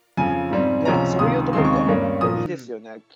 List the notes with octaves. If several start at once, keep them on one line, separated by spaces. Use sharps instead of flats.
F2 C#3 F3 G#5
G#2 G3 C4
C#2 C3 F3 G#3 C#4 A#5
C#2 C3 D#3 D#6
D#2 C#3 G#3 C4 C6
C#6
C#6
G2 G3 A#3 C#4
A#2 F3 A#3 D#6